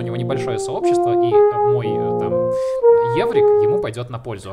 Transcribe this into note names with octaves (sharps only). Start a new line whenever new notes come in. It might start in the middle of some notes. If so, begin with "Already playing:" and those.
Already playing: A#2 F3
G4
F4
G#4
A#2 F3 G#4
C5
A#4
G#4